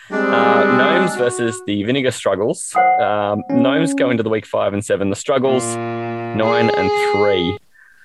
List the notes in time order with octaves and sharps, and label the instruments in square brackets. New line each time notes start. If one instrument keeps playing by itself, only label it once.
[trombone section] G3 G#3 [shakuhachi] C4 [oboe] D4
[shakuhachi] F#4
[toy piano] C5 F#5 D#6
[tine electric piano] C#4
[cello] A#2
G#4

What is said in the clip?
Uh, Gnomes versus the Vinegar Struggles. Um, Gnomes go into the week five and seven. The Struggles nine and three.